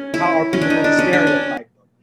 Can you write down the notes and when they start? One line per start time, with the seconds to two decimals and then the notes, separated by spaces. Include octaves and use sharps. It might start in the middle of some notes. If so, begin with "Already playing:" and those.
Already playing: C#4
0.14 E4
0.53 C#4
0.62 D4
0.70 D#4
0.84 D4
0.99 C#4
1.13 D4
1.27 C#4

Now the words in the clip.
how are people going to stereotype them.